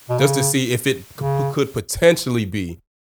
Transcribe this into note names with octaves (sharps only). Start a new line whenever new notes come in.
B2
C#3
C#3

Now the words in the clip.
just to see if it could, could potentially be